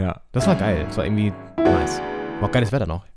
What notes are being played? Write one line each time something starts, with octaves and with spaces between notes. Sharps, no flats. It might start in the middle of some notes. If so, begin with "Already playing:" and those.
G#1 G#2 F#3 C#4 E5
E4
D2 C#3 E3 B3 D4 F#4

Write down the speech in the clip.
Ja. Das war geil. Das war irgendwie nice. War auch geiles Wetter noch.